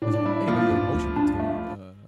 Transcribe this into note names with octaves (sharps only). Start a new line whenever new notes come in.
A2 D4
D4
G3 E4
F3 A#3 F4
G2
D2
D4
A3